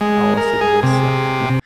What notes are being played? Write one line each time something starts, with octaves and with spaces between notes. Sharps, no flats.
G#3
A#4
G#4
C3